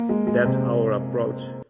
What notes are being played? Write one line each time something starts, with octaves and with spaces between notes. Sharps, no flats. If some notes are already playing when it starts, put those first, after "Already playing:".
Already playing: A#3
G#3
G#3
C3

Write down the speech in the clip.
that's our approach